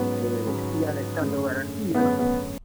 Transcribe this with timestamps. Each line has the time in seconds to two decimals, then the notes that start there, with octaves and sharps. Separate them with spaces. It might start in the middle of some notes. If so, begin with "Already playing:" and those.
Already playing: G#2 F#3 B3 C#4
0.47 G#2 F#3 C#4
1.21 F#2 D3 A3 C#4 G#4
1.94 F#2 D3 A3 B3 C#4 G#4
2.19 B3